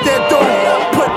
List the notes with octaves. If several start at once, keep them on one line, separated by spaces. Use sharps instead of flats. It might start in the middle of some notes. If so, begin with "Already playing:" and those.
G2
G2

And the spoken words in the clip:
their due. Put